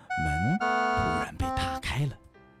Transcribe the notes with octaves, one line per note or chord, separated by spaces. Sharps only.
F#5
A3 B3 F#5 F6
C4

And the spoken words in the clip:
门突然被打开了。